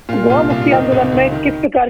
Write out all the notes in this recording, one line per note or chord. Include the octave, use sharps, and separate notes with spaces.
A#2 F4
C2 F4
C2 F4
F4
D#3 D#4
C#2
C#2
D#3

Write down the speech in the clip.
गोवा मुक्ति आंदोलन में किस प्रकार